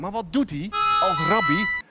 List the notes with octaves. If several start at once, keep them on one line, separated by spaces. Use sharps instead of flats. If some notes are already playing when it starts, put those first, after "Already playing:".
G#4 E6
B5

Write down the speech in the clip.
Maar wat doet hij als rabbi?